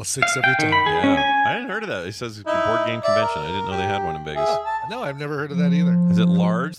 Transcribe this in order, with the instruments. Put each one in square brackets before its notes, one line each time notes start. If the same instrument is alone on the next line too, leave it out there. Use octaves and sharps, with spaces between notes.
[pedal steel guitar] F5
G5
D#3
B5
G#4
C#4
G#5
[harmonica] D#4 E4
D5 E5
A#4
G4
G#4 E5
A5
[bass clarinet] F3